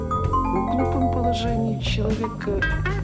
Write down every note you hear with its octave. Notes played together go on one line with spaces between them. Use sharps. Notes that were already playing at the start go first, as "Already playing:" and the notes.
Already playing: D4 A4 C5
D#6
C6
A5
G5
F5
F4 A4 C5 G5
F5
F5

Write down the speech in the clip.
Мы в глупом положении человека,